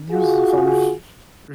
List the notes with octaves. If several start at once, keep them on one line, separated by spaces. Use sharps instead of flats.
F4 F#4 G#4